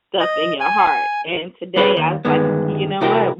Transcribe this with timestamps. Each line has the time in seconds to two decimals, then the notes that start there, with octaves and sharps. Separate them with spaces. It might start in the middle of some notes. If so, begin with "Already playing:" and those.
0.20 D#5
0.60 G#5
1.76 G3 G#4 B4 C#5 D5
1.97 D#2
2.25 G2 D3 D#3 G#3 B3
3.00 C2 C3 E4 F#4 A#4 G5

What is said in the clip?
stuff in your heart. And today I was like, you know what,